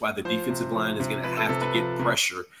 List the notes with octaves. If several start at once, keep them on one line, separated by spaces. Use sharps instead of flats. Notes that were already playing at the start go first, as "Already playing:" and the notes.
F3 C5
C3
F3
C3
F3 B4
A4
C3 A4
B4
F3
C3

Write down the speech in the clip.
why the defensive line is going to have to get pressure